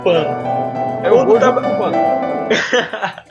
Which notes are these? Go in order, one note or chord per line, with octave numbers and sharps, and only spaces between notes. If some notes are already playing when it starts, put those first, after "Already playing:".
Already playing: B2 B4
A3
D5 F#5
B2
E5 G5
C4
B2 E5 G5
A3
D5 F#5
B2
D5 F#5
C4
G2 D5 F#5
E3
E5 G5
C4
D5 F#5
A3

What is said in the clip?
pano. Eu Quando vou junto com o pano.